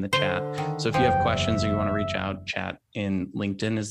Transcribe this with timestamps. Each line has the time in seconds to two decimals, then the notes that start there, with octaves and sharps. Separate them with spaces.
0.13 D3 C5
0.58 D#3
0.94 F#1 E2 F3 G5
1.32 E5